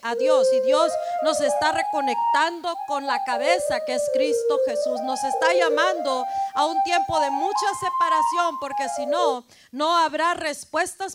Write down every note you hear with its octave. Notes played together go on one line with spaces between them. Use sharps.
A#4
C5
C5
D#5
F5
F5
D#5
D5
G#5
F5
G5
G#5
G#5
A#5
G5
G#5
G#5
G5
G5
D5
C5
D5
D#5
D5
C5
A#4
A#4
C5
D5
D#5
G5
G#5
G5
A#4
C5
C5
A#4
D5
D#5
F5
G5
A#5
G#5
G5
G#5
C6
C6
A#5
C6
G#5
F5
D5
D5
A#4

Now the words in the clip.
a Dios. Y Dios nos está reconectando con la cabeza que es Cristo Jesús. Nos está llamando a un tiempo de mucha separación porque si no, no habrá respuestas